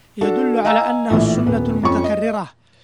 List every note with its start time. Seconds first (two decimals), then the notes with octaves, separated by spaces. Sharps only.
0.21 D4 F#4 A4
0.65 D#5 F5 G#5 A#5 E6
1.11 A#1 A2 E3
1.46 D#1 B3
1.83 F2 C#4 C#6
2.04 D#5